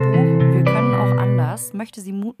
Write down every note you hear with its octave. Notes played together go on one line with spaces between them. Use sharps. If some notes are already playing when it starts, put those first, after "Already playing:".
Already playing: C3 A4 C5
E3
C3
G3 B4 D5
B2
B2